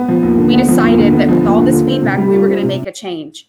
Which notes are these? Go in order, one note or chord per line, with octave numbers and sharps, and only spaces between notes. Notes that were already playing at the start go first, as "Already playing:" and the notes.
Already playing: B3
F3
D#2
D3
B3
F3
D#2
D3
B3
F3
D#2
D3
F4
C4
C3
G3
F4
C4
C3